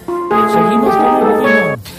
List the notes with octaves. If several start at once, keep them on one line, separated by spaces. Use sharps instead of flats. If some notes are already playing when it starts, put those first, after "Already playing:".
F4
A3 G#4
A3 G#4
A3
G4
D#4 G#4
G#3 A4
G#3 C#5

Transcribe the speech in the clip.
Seguimos con el ovino.